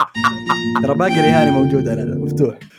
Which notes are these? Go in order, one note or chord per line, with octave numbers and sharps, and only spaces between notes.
A#1 A#5
A#2
F3 A#5
A#1
A#1
A#2
F3 G5
A#1
F2
D3
G3
A#3
F2
D3